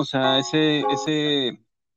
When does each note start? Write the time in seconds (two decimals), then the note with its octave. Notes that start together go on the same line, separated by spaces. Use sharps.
0.24 F#4 F5 G#5 C#6 D#6
0.81 C#4 D4 G#4 C5 G#5 C#6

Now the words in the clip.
O sea, ese, ese,